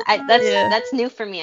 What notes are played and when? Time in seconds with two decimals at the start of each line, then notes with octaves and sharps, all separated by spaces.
0.14 C#4
0.30 B4
0.56 A#5
0.78 B4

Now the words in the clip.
I, that's Yeah. that's new for me.